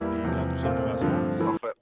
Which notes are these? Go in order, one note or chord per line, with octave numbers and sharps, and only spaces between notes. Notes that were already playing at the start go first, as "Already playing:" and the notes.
Already playing: E2 E3 G3 A#3 E4
E2 C3 F3
A#2 A3 C4 F4
G2 D3 F3 A3 C4
E3 A3 E4